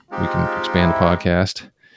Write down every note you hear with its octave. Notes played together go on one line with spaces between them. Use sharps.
G#3 C4 D#4 F4 G4
E4